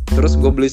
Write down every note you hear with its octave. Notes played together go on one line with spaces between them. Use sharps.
D2